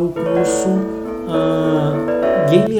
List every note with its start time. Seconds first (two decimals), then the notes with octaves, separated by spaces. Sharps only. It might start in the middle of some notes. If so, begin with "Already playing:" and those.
0.16 A3 E4 A4 B4
0.26 C#5
0.36 D5 F#5
0.46 A3 E4 A4
0.76 A3 E4 A4
1.05 B3 E4 A4
1.34 B3 E4 A4 C#5
1.63 B3 E4 A4
1.93 B3 E4 A4
2.08 B4 D5
2.22 C#4 F#4 A4 C#5 E5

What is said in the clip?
o curso uh, Game